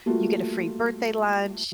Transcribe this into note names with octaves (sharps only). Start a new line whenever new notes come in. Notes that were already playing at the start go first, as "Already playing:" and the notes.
G3 A3 A#3 F4 F#4